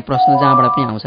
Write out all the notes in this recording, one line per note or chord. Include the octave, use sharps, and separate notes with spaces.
F#5
F5
C#5
B5
D6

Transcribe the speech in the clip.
प्रश्न जहाँबाट पनि आउँछ